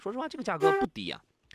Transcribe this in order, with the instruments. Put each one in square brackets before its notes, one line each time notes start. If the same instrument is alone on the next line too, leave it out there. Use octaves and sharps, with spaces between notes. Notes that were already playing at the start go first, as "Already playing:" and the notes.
[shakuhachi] G4